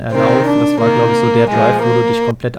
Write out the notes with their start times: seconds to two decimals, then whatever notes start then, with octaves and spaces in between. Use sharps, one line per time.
0.12 C3 D#3 C4
0.46 D4
0.81 C3 D#3 A#3
1.50 A#2 F3 G#3
1.84 A#3